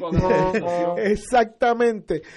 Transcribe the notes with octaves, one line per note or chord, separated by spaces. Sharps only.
F#3
F3